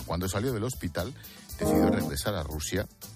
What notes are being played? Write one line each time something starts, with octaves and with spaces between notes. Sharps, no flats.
D#3 G#3 A#3 C4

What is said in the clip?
Cuando salió del hospital, decidió regresar a Rusia.